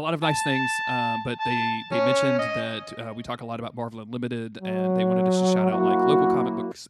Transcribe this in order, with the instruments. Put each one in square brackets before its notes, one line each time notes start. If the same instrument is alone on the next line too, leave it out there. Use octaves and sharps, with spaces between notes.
[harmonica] A5
A5
C#4
D#5
[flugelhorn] F#3
[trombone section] F#3 A#3 E4 [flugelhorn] F#4